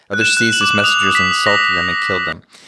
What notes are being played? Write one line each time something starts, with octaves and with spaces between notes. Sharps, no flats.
F#6
E7
F#6
F#7
D6
D#6 F7
D#6
B6
D#6
A#6
D#6